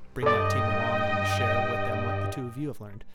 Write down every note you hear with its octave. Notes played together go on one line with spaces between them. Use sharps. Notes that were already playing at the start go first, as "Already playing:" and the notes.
G2 A4 D5 D#5 G5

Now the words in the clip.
bring that team along and share with them what the two of you have learned?